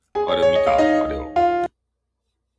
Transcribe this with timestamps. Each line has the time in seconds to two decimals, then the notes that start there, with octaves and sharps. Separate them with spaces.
0.15 G#4 G#5
0.28 C#5
0.42 C#5
0.55 D#5
0.67 F5
0.78 D#4 D#5
1.36 F4 F5